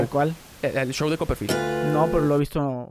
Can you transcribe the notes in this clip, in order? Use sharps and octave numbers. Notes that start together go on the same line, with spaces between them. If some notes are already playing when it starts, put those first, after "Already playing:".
D2 F4 B4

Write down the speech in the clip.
ver, ¿cuál? El, el show de Copperfield. No, pero lo he visto.